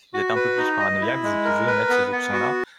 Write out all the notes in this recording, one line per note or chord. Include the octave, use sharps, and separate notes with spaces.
F#4
B4
D#4
D#5
E4
G#3
A#4
B4
B3
B3
F#4